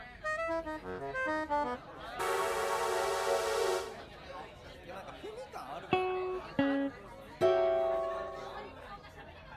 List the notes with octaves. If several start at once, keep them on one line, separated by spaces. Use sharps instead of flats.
D#5
E5
E4
D#4
F#2
C#3
C5
D#4
D4
B3
F#4 G4 A4 A#4 C#5 E5
F#4
C#4
F#4 G4 C#5 E5 G5